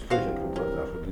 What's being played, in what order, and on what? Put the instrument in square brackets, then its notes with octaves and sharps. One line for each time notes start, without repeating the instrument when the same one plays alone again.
[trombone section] G2 C3 E3 [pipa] F#4 C5 F5
[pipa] C#4 [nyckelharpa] A#4